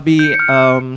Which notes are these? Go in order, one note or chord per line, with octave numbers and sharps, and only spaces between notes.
G6
C#7
D7
C#7
F6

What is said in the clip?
be um,